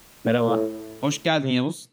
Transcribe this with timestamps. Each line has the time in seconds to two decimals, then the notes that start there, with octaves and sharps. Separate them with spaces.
0.47 A2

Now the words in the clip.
Merhaba. Hoş geldin Yavuz.